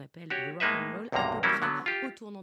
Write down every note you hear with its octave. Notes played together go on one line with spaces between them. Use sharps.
F#4 G4 C#5
A2 G#3 A#3 D#4 B4 E5
B1 E2 G2 C3 A#3 A#5
E3 F#3 G3 A#3 C#4 E4
D3 F#3 B3
F4 G4